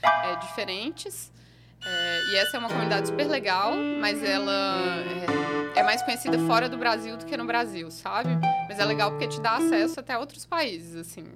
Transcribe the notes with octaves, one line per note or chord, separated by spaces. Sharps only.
E5 F5 G#5 B5 D6 G6
F#6 A6
E3 G3 G#3 A#4 B4 C6
D4
C#4
F3 F#4
D3
F#5
E3
E3
G5
D3
E4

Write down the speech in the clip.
é, diferentes. É, e essa é uma comunidade super legal, mas ela é, é, mais conhecida fora do Brasil do que no Brasil, sabe? Mas é legal porque te dá acesso até outros países, assim.